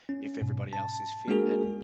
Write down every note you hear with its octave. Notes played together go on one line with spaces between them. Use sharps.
C#4
G#2 B2
A5
G#3 A#3 D4 F#4 G#4 A#4